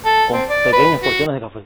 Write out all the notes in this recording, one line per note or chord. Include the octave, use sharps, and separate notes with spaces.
A4
C4
D5
B4
F#4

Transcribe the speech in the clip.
con pequeñas porciones de café.